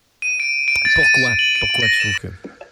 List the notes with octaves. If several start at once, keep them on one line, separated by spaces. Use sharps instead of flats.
D#7
D7
D7
A6
D#7
F#7
D7
A#6
E7